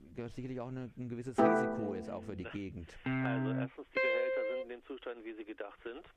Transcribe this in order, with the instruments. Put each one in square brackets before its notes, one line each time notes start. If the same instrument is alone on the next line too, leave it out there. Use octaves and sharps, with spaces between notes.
[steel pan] A3 B3 E4 G4
[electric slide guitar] C3
C5